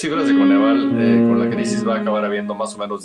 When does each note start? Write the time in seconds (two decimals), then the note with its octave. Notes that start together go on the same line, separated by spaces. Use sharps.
0.13 C#4
0.86 A#2
1.53 G#3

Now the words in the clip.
cifras de Coneval, eh, con la crisis va a acabar habiendo más o menos